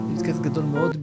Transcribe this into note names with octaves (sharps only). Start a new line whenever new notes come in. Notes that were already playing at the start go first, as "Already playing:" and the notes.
Already playing: A2 F#3
F3
F3
C3 A#4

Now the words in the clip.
בית כנסת גדול מאוד,